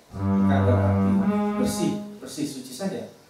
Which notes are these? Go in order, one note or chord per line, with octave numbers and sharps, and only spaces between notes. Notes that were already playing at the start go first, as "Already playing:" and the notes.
G2
G#3